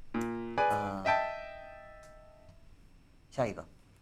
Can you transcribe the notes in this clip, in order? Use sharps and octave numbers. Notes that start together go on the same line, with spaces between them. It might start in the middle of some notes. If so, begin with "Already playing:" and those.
A#2
G#4 B4 D5 G#5
D#5 E5 G5 A5